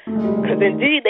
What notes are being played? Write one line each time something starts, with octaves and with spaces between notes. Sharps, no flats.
A3
G#3
G3
G#3
D#3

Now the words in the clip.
Because indeed